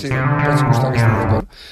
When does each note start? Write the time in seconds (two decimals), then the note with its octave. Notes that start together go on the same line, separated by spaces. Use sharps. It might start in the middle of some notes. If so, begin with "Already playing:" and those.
0.11 C3
0.25 D3
0.39 D3
0.53 C3
0.66 A#2
0.79 C3
0.95 A#2
1.04 A2
1.14 G2
1.23 A2